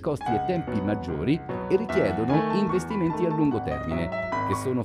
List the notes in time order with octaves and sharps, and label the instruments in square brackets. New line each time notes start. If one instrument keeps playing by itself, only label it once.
[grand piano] G#5
C#2 F#5
B2 F#3 B3
C#2
B2 F#3 B3
E2 E5
F#5
D#3 A3 G#5
A5
E2 C#6
B5
D#3 A3 A5
A5
G#1 F#5
D#5
G#2 F#3 E5
E5
G#1 B5
C#6